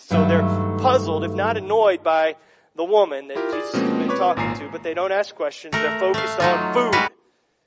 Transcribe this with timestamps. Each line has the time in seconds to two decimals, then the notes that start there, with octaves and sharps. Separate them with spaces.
0.10 G2 D#3 F#3 A3
3.35 E4 F4 G4 A#4
3.52 G#4 D5
3.73 B2 F3 G#3 A#3 C4 C#4
4.09 B4 C#5 C#6 D6
4.37 G#1 A#2 G#5 A#5 C7
5.72 A3 A#4
6.14 A3 F5
6.40 F#3 D#4 F4
6.92 G3 G#3 F#4 B4 F5